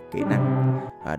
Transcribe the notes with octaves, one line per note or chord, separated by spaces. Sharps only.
D4
G3
C3